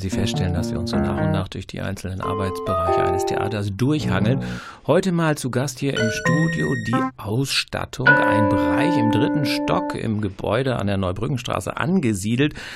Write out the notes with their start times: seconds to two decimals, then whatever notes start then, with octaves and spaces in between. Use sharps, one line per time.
0.12 A#2
0.34 D3
0.57 A#2
0.93 C#2
1.18 D#3
2.23 C4 A4 C6
2.66 E5 D#6
2.87 F4 G4 D#5 G5 A5
3.97 B1
5.97 A4 D#5 F#6
6.25 E3 A#6
6.93 C4
8.07 D4 C5 C#5 B5 F#6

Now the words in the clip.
Sie feststellen, dass wir uns so nach und nach durch die einzelnen Arbeitsbereiche eines Theaters durchhangeln. Heute mal zu Gast hier im Studio die Ausstattung, ein Bereich im dritten Stock im Gebäude an der Neubrückenstraße angesiedelt,